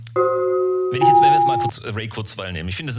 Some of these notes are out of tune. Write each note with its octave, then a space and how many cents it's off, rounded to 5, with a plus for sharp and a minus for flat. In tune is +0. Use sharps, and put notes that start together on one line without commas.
F#4 +0 C5 +0 D#6 +25
F4 -5 G#5 -30